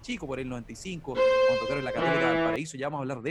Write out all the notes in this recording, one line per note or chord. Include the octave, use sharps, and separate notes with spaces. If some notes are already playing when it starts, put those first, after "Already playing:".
C5
E3